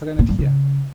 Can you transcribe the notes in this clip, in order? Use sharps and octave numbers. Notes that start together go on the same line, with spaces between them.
A#2
G2
C#3